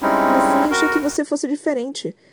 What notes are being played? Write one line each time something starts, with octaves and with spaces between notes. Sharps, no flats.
G3 G#3 C4 C#4 D#4 E4
F#4 A#4